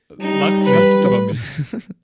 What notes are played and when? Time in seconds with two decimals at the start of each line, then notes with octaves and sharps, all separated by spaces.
0.20 G3 D#4
0.63 B4